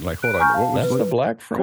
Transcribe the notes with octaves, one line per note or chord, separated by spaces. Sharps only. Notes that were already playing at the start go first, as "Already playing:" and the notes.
F#6 D7
G#5 A#5 C#6 F6 G6
F5 A5
B4